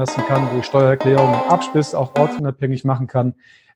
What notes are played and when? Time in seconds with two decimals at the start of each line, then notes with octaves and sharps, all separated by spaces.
0.08 D#4
0.19 E4
0.35 D#4
1.00 D#4
1.18 D4
1.33 C4
2.16 B3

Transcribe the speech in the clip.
lassen kann, wo ich Steuererklärung und Abschluss auch ortsunabhängig machen kann,